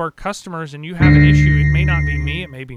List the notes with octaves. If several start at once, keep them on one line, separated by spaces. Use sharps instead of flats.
D2 G#2 D3 A#6 C7